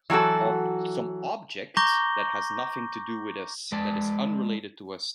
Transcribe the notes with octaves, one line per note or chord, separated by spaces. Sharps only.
E3 F#3 F#4 A4
A#5 C#6 D6 G6 A#6 G7
G#3 D5 A5